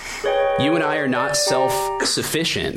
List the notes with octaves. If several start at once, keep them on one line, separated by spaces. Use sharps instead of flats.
G#4 B4 C#5 D#5 G5
D5
G4 G5 A#5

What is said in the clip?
You and I are not self sufficient.